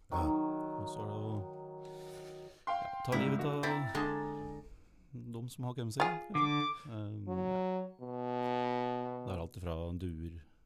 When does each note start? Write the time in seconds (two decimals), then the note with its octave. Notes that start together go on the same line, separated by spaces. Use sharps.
0.11 D#3 F#3
2.67 F5 G5 C6
3.12 C#2 G#2 G3 E4
3.39 D3 F#4
3.63 C4 E4 A#5 A6
3.95 D3 G#3 A5
6.00 F4 G#4
6.35 D3 D6
7.28 F#3
8.01 B2